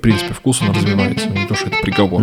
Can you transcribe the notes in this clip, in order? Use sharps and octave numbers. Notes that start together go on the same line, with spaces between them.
F3
F3
F3
G3
B3
A3
F4
G4
A4
G4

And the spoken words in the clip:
принципе, вкус, он развивается. Не то, что это приговор.